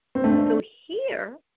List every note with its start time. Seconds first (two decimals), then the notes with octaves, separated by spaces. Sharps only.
0.15 C4
0.24 A3 D4